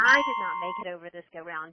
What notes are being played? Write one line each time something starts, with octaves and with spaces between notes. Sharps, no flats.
A#5 C6 C#6 C7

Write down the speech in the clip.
I did not make it over this go round.